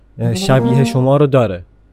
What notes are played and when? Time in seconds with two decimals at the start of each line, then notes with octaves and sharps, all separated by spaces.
0.23 F3
0.31 F#3
0.40 G3
0.49 G#3
0.57 A#3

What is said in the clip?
شبیه شما رو داره.